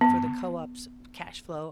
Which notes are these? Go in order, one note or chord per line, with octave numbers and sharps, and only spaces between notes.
B3